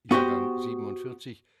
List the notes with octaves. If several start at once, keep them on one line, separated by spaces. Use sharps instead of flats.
B3 F#4 G4 C5 G5